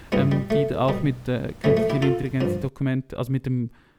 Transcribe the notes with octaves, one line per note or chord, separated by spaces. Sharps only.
G2 E3 G3 B3
G3
A3
B2 G3
F2 E3 G3 A3
A3
E4 G4
F4 A4
G2 F3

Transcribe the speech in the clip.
ähm, die auch mit äh, künstlicher Intelligenz die Dokumente, also mit dem,